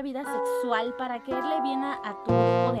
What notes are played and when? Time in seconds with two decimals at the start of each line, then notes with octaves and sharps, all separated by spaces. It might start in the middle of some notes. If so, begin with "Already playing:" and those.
0.23 C#4 B4
1.31 E4 F4 G4
2.29 A#2 F3 A#3 F4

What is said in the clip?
vida sexual para caerle bien a, a tu grupo de